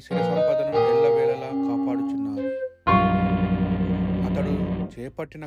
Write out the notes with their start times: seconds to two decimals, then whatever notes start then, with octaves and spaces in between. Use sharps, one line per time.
0.11 A#2 F3 B4
0.36 D#4
0.73 A#2 G4 A#4 D#6
1.50 C#4
2.37 C5
2.87 A#1 F#2 G3 F4 C6 C#6